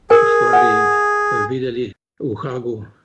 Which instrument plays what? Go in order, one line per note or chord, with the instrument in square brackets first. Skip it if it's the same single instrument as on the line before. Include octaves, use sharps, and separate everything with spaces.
[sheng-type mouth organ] G#4 [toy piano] A#4 G#5
[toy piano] F#5 G#5